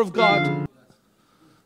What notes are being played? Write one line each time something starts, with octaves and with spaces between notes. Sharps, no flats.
F#3
F3 F5
D3
C#3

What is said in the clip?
of God.